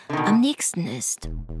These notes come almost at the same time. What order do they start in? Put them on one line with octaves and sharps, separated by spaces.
D3 D#3 B2